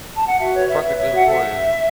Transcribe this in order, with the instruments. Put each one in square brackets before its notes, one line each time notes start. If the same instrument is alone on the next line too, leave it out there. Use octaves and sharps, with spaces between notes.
[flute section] A5
F#5
F#4 E5
B4 C#5
B4 E5
B4 E5
C#5 E5
F#4 F#5
A4 E5